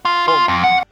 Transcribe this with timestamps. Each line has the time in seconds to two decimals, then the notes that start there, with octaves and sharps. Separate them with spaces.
0.05 F4
0.28 F4
0.48 F2
0.64 F#5